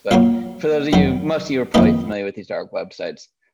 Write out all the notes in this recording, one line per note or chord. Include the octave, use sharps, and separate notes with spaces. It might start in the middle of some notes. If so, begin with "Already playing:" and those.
A#2 F#3 A#3 C#5 F5
F#2 D#3 F#3
F2 D#3 A#3 B4 D#5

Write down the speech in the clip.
But for those of you, most of you are probably familiar with these dark websites.